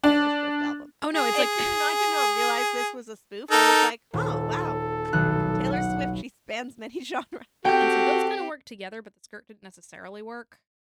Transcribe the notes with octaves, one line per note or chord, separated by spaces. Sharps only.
D4
G#4
D#4 A4 A#4
D#1 A4
B1 D#3 F#6
F#5
C4 F#4 G4 A4 G5 G6